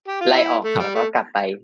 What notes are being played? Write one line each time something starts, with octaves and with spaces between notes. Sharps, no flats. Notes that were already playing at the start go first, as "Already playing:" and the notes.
G4
F4
E4
A3
G3
A3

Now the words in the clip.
ไล่ออกครับแล้วก็กลับไป